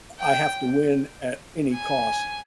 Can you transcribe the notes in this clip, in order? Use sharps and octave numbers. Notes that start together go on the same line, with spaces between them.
G5
G#5